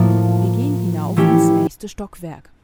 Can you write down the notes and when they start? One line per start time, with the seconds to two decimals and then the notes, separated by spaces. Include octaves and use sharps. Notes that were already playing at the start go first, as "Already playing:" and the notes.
Already playing: A2 F3 A#3
1.16 E3 A3 C#4 E4 G4